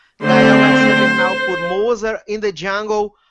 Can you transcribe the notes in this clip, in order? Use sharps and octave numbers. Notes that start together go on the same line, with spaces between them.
D3 A3 C4 C5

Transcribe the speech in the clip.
Gael Garcia Bernal por Mozart in the Jungle,